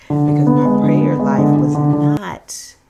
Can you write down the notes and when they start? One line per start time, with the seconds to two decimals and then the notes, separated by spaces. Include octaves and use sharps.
0.10 D3
0.28 D3
0.47 B3
0.65 G#3
0.83 D3
1.01 B3
1.19 G#3
1.38 D3
1.56 D3
1.75 D3
1.93 D3